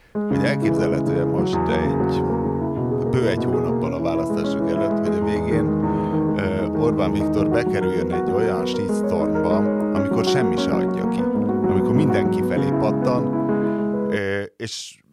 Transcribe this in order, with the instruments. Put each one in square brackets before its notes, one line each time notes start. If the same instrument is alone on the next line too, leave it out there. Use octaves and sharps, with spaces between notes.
[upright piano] G#3
C#3
C#3
E3
G#3
C#3
C#3
E3
F#3
E2
A#3
C#3
F#3
E2
A#3
C#3
E4
B2
G#4
A#3
E4
B2
G#4
A#3
C#4
E3
E4
G#3
C#4
E3
E4
G#3
G#3
E2
E2
D#3
G#3
E2
E2
D#3
G#3
E2
D#4
D#3
G#3
E2
D#4
D#3
F#4
F#3
A#4
B3
F#4
F#3
A#4
B3
A#4
G#3
C#5
D#4
A#4
G#3
C#5
D#4
C#4
F#3
F#4
A#3
C#4
F#3
F#4
A#3
B3
G#2
F#4
F#3
B3
G#2
F#4
F#3
B3
C#3
E4
G#3
B3
C#3
E4
G#3
E4
G#3
B4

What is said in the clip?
hogy elképzelhetően most egy bő egy hónappal a választások előtt, hogy a végén Orbán Viktor bekerüljön egy olyan shitstormba, amikor semmi se adja ki. Amikor mindenki felé pattan, és